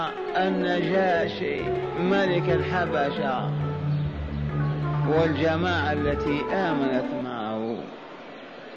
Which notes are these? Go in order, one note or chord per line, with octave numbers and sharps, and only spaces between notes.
G#4
F#4
F4
D4
B3 C#4
D4
G#2 F#4
G#4
G#3 B4
B4
G#2
F#3
C#2 F4
F#4
G#4
F#3 A4
G#4
B3
D4
D3 F#4
A4
F2 F#4
A4
A3 G#4
B4
F3 A4
B4
G#3 B4
D3
F#2 A4
D3
D2
D2
D2 G#4
F#4
D3
F4
D3 D4
C#4
F#2 D4
D4
F#2
F#2
A3 F#4
G#4
C#2
A4
B2 B4
A4
A3 C#4
D4
B3 C#4
D4
B3 D4
D4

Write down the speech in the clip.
النجاشي ملك الحبشة والجماعة التي آمنت معه.